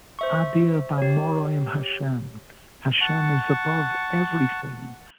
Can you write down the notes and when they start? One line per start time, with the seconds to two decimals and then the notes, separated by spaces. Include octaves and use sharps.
0.19 C5 E5 C#6
0.98 G4 C#5
3.01 F#5 A5 C#6